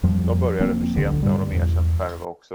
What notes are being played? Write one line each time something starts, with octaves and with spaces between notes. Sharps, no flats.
F2 F3 G3
F1 F3 A#3 C4
D1 B1 D3
G2 A#2 G3
E2